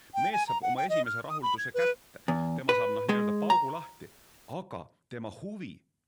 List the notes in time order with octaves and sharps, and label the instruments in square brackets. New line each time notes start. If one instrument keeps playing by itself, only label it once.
[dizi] G5
G#5
A#5
F#5
G5
D#5
F6
D#6
B5
G#6
B4
[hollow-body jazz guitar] E2
B4
G#3
A#5